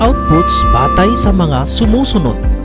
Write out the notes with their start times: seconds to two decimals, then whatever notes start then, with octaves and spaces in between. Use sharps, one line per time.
0.12 A#2 D5